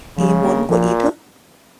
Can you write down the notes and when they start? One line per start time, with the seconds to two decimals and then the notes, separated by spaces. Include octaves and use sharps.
0.18 C#3 F3
0.44 A#3 D4 G4 A#4
0.69 A#2 F3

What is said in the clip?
ý muốn của ý thức.